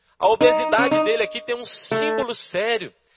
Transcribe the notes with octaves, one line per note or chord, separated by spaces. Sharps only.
D#4
C#4
D#4
A3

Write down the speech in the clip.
A obesidade dele aqui tem um símbolo sério.